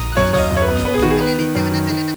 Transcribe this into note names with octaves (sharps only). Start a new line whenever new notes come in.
F#2 C#5
F#2 C#5
D#5
F#2
C#5
B4
B3
B3 B4
G#4
D#3 F#4
G#4
B3 B4
D#3
F#2
D#3
D#3